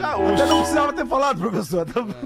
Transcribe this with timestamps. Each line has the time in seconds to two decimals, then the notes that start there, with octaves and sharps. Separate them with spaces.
0.13 E2 E4 G#5
0.51 B5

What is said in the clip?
Ah, o Até não precisava ter falado, professor.